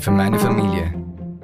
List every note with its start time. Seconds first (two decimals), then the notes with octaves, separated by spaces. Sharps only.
0.07 G3
0.33 G#3
0.41 G3
0.49 G#3
0.58 G3